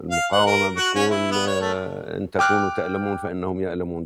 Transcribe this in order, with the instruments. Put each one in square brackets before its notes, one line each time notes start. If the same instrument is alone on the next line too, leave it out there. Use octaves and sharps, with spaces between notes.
[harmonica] F5
F#5
A#4
F#4
C#4
E4
B3
C#5
A3
[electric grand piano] G5 D6 F6 F#6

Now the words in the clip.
المقاومة بتقول إن تكونوا تألمون فإنهم يألمون.